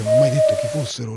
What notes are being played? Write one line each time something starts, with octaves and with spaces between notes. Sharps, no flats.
D#5
D#5
D5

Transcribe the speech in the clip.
non ha mai detto chi fossero